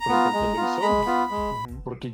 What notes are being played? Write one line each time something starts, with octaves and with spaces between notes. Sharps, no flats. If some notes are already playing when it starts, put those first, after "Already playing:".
Already playing: A#5
B3 F4
G#3
B3 F4
G#3 B5
B3 F4
G#3